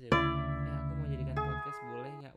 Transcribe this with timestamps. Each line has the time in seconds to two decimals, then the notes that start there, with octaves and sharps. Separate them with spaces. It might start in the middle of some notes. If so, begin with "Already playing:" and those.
0.12 D2 C#3 E4 D5
1.36 G#4